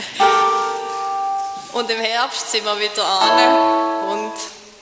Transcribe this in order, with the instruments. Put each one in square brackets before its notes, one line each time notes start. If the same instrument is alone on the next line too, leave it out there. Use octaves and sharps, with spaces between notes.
[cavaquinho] G4 A4 A#4 G5
[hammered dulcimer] E4 C#5 [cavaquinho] A4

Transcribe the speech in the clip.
und im Herbst sind wir wieder an und